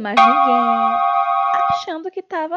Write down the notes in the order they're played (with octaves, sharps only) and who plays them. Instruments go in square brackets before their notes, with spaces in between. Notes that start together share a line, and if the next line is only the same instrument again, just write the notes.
[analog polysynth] F5 G5 C#6 D#6